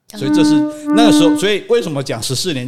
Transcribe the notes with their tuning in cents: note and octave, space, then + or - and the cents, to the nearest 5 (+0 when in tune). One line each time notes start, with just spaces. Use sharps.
D4 +40
D4 +30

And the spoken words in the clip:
所以这是那个时候，所以为什么讲十四年？